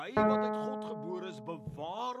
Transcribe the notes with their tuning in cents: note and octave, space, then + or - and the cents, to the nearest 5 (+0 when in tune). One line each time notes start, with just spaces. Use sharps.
G#3 +45